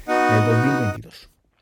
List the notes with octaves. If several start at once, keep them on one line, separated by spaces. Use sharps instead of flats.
B3 D#4 F#4 D#5 F#5
B3 D#4 F#4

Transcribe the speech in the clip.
del 2022.